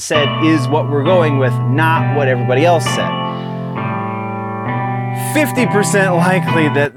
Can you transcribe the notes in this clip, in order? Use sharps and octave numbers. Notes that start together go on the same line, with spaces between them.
B2 A3 D5
B2 A3
B2 G3
C3 F3 A3 D5
A2 G3
B2 G3
C3 E3 G3
B2 A3 B4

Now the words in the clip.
said is what we're going with, not what everybody else said. 50% likely that